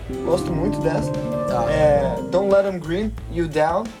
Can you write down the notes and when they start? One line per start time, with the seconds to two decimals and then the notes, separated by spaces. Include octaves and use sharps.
0.09 C4 G4
0.25 F4
0.33 D3
0.40 D#4
0.55 D3 D4
0.78 D3 D#4
1.02 C3 C5
1.18 D5
1.25 A#3
1.33 D5
1.49 G3 C5
1.72 C3
1.95 F3 A#4
2.19 C4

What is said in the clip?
gosto muito dessa. Tá. É, Don't Let Them Green You Down,